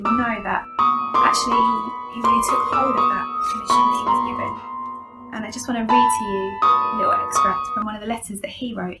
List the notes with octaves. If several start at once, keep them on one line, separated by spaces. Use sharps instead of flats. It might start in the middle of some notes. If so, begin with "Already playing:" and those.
D6 E6
C#6 D#6
C6 D6
B5 C#6
C6 D6
C#6 D#6
D6 E6
C#6 D#6
B5 C#6
A#5 C6
A5 B5
C#6 D#6
C#6 D#6